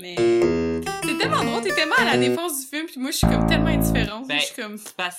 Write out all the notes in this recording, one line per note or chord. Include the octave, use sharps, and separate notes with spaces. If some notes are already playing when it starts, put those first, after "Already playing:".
A#2
E2
G4
E4
A1
A#3
D5
A#3
B2
A1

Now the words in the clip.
Mais c'est tellement drôle, t'es tellement à la défense du film, puis moi je suis comme tellement indifférente, Ben, je suis comme